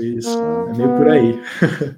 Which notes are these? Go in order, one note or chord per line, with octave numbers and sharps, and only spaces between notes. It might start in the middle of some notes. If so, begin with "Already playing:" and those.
A#3
B3